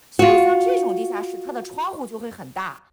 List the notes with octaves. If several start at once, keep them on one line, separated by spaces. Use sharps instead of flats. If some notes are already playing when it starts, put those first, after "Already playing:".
F4 F#4